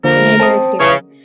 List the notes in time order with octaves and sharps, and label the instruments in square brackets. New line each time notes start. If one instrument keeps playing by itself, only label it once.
[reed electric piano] D3 A#3 [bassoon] F3 [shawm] A#4
[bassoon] C4 [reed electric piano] A5 D#6
[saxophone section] C#3 [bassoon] E3 [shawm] C#5